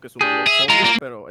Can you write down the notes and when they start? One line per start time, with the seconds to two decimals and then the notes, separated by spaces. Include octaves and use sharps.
0.21 D4 G4 G#4
0.47 G#4 E5
0.70 G#3 F4 A#5
0.85 A#3